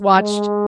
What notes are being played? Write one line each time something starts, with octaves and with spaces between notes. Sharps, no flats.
G#3